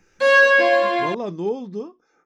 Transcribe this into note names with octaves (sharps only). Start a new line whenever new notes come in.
C#5
F4